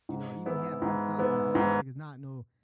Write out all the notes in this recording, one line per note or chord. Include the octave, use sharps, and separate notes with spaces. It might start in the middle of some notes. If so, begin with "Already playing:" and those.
G#2
E3 B3 E4
G#2
E3 B3 E4
G#2